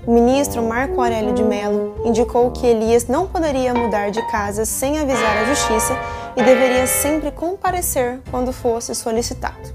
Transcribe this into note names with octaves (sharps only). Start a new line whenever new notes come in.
G2
F#4
B3
G#3
A4
D#2
A#4
A#5
C#3 A#3 B3 D5
A#5
G3 G#3 A4 C5 G#5 A6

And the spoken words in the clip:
O ministro Marco Aurélio de Mello indicou que Elias não poderia mudar de casa sem avisar a justiça e deveria sempre comparecer quando fosse solicitado.